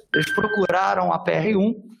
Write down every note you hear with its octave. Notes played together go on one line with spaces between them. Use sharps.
G6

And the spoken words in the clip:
Eles procuraram a PR1.